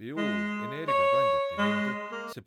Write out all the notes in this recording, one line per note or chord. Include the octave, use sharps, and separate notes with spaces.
G#3
C#5
G#3
A#3